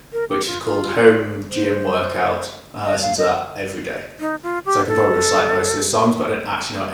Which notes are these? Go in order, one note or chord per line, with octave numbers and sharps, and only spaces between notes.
A#4
G4
F4
F4
C5
D#5
F5
D#5
D#4
F4
G4
A4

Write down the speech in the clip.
which is called Home Gym Workout. I listen to that every day. So I can probably recite most of those songs, but I don't actually know what